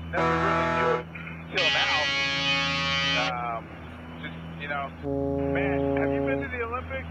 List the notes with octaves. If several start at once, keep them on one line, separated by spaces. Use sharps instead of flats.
B2 E3
C#4 G#4
C#3